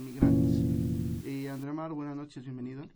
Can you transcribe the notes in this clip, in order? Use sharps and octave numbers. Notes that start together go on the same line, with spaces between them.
F1 A#2 E3 C#4